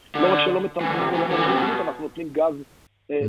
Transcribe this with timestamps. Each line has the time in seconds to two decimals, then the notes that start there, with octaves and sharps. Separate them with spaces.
0.15 D3
0.81 E3
0.89 D3
0.98 C3
1.14 E3
1.31 D3
1.39 E3
1.47 C3
1.55 B2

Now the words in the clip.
לא רק שלא מצמצמים ולא מורידים פעילות, אנחנו נותנים גז אה,